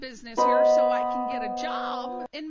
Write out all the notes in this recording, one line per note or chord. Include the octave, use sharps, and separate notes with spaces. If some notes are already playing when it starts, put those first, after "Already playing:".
B3 C5 D#5 B5